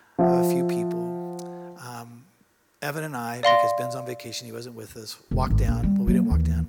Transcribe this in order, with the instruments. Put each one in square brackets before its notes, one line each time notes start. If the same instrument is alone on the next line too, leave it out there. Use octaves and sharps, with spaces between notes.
[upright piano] F3 E5 F#5
[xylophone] D5 F5 C6 A#6
[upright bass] E1
G#1 A2
A#1
G3 C4
F#3 A#3
D#2 E3